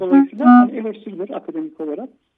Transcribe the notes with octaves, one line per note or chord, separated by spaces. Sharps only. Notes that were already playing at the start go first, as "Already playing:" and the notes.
C#4
B3